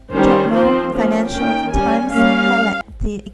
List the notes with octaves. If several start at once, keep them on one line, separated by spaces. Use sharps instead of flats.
D#3 G3 C#4 C5
F3 C4 C5
F3 A#3 C#4
D#3 A#3 C#4 G5
G3 C#4 G#5
G3 A#3 C#4 F5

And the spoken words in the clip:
Journal, Financial Times hay là The